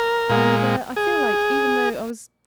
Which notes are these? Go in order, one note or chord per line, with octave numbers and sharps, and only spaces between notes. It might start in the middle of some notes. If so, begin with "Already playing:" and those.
Already playing: A#4
A#2 G#3
G#4